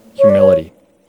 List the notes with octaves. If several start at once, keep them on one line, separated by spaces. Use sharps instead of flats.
C#5
D5
C#5